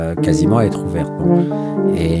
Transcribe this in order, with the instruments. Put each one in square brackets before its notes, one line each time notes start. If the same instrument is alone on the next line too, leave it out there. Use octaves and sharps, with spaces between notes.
[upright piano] D3 [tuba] D#3
[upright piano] G3
D3
D4
[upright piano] D3 [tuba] F3
[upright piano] G#3
[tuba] G3 [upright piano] F4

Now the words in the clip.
quasiment à être ouvertes.